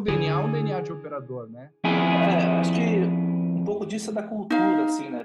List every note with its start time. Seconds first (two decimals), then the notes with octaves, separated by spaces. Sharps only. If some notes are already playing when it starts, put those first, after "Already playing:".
0.08 D3 E3 G#4
1.84 F2 E4 G#4
4.50 D#4 F5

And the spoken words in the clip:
DNA é um DNA de operador, né? É, acho que um pouco disso é da cultura, assim, né?